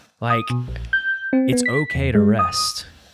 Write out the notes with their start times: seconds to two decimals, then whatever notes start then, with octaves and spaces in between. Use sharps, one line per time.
0.30 D#6
0.50 B2
0.68 A#1
0.93 G6
1.33 C4
1.52 B3
1.66 B6
1.95 E2
2.15 G#3
2.39 D#6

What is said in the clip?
like, it's okay to rest.